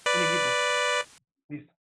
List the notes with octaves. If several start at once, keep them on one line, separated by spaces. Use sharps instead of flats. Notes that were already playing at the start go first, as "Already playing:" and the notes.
B4 D5